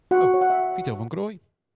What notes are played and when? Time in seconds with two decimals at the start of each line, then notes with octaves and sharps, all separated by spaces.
0.11 F#4 F#5
0.34 C#5
0.41 F#5
0.50 E5